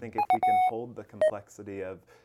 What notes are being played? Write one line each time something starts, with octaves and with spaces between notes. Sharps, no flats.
G#5
F#5
F#5
D#5